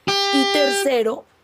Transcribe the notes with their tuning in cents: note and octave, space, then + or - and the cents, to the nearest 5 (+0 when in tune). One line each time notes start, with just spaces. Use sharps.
G4 +25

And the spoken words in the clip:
Y tercero,